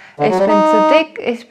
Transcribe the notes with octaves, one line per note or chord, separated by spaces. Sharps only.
D3
F#3
G3
D#4